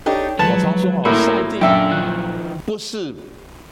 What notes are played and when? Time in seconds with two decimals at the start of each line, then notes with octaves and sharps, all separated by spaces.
0.06 D4 D#4 G4 A4 C#5
0.39 D#3 F3 F#3 G#3 B4 A5
1.05 A2 G3 A#3 F#4 A#4 B5 C6 E6
1.61 F#2 A#2 D4 A4 E5 G5
1.92 D#3 F3 F#6